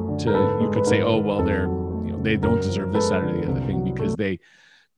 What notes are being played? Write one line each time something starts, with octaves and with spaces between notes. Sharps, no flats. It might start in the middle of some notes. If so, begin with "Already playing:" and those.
Already playing: F#2 F3 A3
D3
A#4
G#2 A4 B4
G#3
B4
G#2 A#4
D#3
F2 A4
F#3
A3
C#3
F#2 A#4
F3
G#3 A4 B4
D3
C2
F#3
A3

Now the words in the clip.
to you could say, oh well, they're you know they don't deserve this side or the other thing because they.